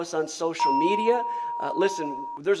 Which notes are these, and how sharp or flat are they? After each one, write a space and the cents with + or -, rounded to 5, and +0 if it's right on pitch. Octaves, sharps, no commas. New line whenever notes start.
A#5 +30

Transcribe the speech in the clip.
us on social media. Uh, listen, there's